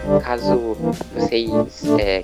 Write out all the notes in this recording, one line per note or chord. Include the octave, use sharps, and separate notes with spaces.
D3 G3 D4
D3 G3 D4
G2 E3 A#3
G2 E3 A#3
A#2 A3 D4
A#2 A3 D4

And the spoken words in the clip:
caso vocês é,